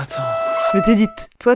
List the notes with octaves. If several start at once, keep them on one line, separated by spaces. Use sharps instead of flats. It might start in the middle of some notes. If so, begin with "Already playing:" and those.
E5